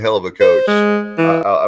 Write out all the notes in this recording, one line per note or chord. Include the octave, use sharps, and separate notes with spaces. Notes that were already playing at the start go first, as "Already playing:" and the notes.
C5
G#3
E3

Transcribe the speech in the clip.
hell of a coach. I, I,